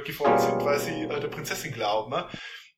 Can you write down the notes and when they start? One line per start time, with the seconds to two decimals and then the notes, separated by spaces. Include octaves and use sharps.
0.25 B2 G3 A#3 C#4 F4 G#4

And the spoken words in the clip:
äh, gefahren sind, weil sie äh, der Prinzessin glauben. Ne?